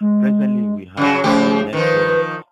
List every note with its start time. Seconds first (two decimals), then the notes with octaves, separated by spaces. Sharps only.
0.01 G#3
0.97 C#3 F#3
1.24 C#3 F3 A3 G4
1.73 D#3 F3 B4